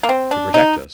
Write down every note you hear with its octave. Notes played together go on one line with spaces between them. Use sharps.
A#3
C4
D4
D#4